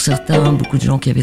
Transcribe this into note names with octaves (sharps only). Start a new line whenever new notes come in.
F#4 E5
G2 C#3 F3 A#4 C#5 A5
F4
G5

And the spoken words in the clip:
certains beaucoup de gens qui avaient